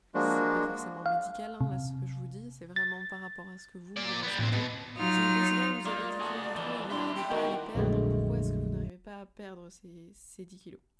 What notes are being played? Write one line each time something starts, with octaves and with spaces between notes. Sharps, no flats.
F3 G#3 A#3 D4 F#4
F5
C3
A6
A#3 D5
G3 B3
D#2 A2 C4
B2
F#3 D#4 F4 F6
A#3 D#4 F4 D5 A#5
A3 A#3 F#4 G#4
F2 E3
G3 D4 E4 E5 C6
G5
D#3 B3 F#4
A#1 F2 D3 F#3 G#3 A3